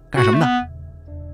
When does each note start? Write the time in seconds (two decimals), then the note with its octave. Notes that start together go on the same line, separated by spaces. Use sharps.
0.17 F#4
0.34 A3
0.41 B3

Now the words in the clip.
干什么的？